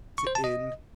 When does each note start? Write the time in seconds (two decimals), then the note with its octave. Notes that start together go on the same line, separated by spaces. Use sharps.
0.18 C#6
0.27 C5
0.35 A5
0.44 D#5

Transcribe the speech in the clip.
to end